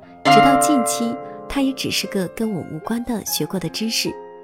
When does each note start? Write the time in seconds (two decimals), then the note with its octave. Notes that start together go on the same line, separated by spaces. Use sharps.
0.25 D3 C4 F5